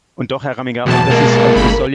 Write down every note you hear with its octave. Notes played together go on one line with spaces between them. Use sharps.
B1 E2 B2 A5
G#3 A#3 A#4
G1 B5
A#4